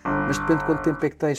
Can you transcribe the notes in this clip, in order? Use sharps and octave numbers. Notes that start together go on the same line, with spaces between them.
G1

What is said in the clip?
mas depende de quanto tempo é que tens.